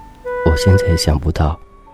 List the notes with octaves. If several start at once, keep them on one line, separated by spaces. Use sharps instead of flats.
B4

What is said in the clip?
我现在也想不到，